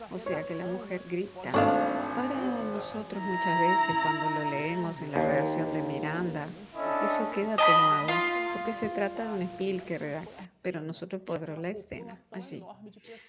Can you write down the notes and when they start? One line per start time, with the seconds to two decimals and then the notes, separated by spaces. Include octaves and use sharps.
0.26 C#5
1.54 G#1 A3 D4 F5
3.16 E4 A#5
5.16 D#2
6.75 C#4 D4 E4 A4 C#5 D#5
7.58 D#5 A5 B5
8.08 F4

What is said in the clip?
O sea que la mujer grita. Para nosotros muchas veces cuando lo leemos en la redacción de Miranda, eso queda atenuado porque se trata de un espíritu que redacta, pero nosotros podremos la escena allí,